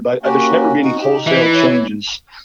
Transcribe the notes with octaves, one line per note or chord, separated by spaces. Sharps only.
A#3 C#4 F#4 G4
D#4 F#4
G4
E3 E5
C#5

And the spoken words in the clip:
But there should never be any wholesale changes.